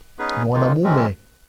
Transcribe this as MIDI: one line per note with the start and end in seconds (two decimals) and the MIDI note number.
0.19 0.43 59
0.19 0.43 61
0.19 0.43 63
0.19 0.43 68
0.19 0.43 71
0.54 0.72 51
0.54 0.72 56
0.54 0.72 58
0.54 0.72 63
0.54 0.72 65
0.84 1.06 45
0.84 1.06 52
0.84 1.06 54
0.84 1.06 56
0.84 1.06 60
0.84 1.06 61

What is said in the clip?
Ni wanamume